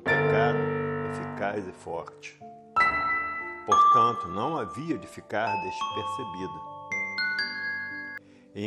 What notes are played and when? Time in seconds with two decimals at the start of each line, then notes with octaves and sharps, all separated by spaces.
0.06 G1 A#4 A6 D7
2.76 E6 B6
3.72 D6
5.47 A5
5.81 C#6
6.92 C7
7.18 F#6
7.39 G#6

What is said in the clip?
pecado eficaz e forte. Portanto, não havia de ficar despercebida e